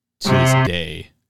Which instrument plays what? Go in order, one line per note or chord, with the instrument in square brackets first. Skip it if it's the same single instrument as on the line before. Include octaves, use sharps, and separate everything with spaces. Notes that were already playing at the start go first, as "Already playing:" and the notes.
[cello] C3